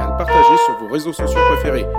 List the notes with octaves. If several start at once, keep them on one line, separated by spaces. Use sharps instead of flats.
A#4
B4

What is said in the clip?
à le partager sur vos réseaux sociaux préférés.